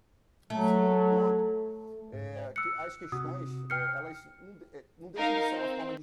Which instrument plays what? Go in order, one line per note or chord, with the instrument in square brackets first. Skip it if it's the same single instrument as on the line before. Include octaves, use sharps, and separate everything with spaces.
[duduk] F#3 [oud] A3
[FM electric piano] G#2
[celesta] E6 C#7 [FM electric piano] F#6
[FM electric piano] C3 F#4 [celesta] D#6
[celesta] G5 F6 C#7 [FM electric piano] G6 C7
[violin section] D#4 A#4 F5
C4